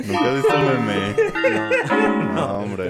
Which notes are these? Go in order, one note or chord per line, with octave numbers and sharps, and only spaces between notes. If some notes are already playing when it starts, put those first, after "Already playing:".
F5 A5 B5 D6 D#6
D#3 G4 D5 A#5 E6
C#4
D#6
E4 F6 A6 A#6 F7
G#3 A3 C#4 D#4 F#4 G#4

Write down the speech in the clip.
Nunca has visto el meme. No. No, hombre.